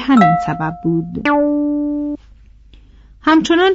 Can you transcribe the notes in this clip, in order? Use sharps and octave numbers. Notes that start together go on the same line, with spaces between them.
F5 E6
D4